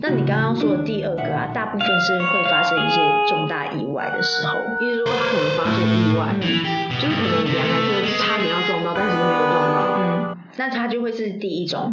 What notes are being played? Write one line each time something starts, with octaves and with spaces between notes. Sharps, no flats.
A2 C#3 E3 F#3 F#4
D#2 D4
B1 A#2 E5 F#5
F5
C#5
F5
G#4
A#4 F#5
B4 C5
A2
E3
G4
B2
G2
A3
C3
A3
B3
G#3
G#3
G#4
G3 G#3 B3 D4 B4